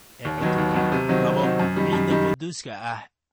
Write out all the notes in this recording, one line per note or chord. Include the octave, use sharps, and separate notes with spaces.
D#2
D#3 F#3 B3
D#2
D#3 F#3 B3
C3
D#3 F#3 C4
C3
D#3 F#3 C4
F#2
D#3 G3
F#2
D#3 G3